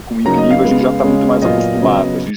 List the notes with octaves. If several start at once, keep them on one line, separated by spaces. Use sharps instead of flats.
C#3 F#3 A#3 D#4 A#5
D#5
F5
C#3 G#3 B3
C#3 G#3 C#4
A#2 F#3 B3 F4 D#5
C#3 F#3 B3